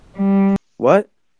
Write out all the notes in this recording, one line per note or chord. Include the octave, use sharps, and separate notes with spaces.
G3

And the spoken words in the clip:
What?